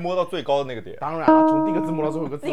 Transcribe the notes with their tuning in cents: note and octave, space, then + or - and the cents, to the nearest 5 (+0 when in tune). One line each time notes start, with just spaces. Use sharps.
D#4 +20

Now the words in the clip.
摸到最高的那个点。当然了，从第一个字摸到最后一个字你。